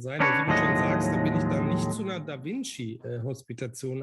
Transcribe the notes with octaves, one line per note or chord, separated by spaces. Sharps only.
C#4 D4 F#4 B4 C#5
D#2 A2 F3 F#3 G#3 D#5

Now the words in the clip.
sein. Und wie du schon sagst, da bin ich dann nicht zu einer Da Vinci-Hospitation